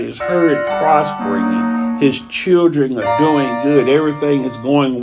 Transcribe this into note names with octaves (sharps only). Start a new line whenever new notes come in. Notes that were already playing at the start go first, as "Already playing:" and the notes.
F4 D5 F#5 E6 A#6
G3 F#5 A5
F#3 A#3 D#4
D5 F5 A#5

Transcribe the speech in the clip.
his herd prospering and his children are doing good. Everything is going